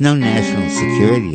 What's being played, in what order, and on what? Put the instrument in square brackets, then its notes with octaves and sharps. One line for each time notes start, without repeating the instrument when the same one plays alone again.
[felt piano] C3 G3 [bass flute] G#3 [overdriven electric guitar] C#4
[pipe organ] B2 F4 [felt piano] A#5 C7 D7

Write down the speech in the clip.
no national security